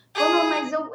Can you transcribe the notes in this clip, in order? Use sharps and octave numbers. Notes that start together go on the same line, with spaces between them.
G#4